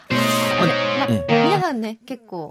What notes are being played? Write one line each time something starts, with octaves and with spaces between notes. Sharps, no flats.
B2 D#4 C5 C#5
D#3 A#3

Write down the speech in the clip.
あ、まあ、まあ、ええ、皆さんね結構。